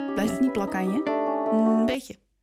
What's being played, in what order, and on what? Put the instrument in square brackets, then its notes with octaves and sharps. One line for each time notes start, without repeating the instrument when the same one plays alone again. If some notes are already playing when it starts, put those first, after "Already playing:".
Already playing: [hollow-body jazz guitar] C#4 [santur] D#4
[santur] G4
E5
B4
D#4
G4
[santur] A3 [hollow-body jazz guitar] D4
[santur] C#4
A3
F#4